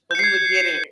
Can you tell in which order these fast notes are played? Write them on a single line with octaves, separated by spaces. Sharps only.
G6 C#7 C7 G#6